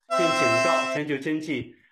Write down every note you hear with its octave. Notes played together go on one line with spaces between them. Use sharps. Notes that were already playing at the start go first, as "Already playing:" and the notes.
C4 E5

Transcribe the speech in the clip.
并警告全球经济